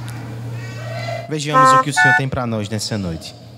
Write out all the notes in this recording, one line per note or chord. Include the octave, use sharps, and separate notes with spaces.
C4
F#5 A5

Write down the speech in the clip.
Vejamos o que o Senhor tem para nós nessa noite.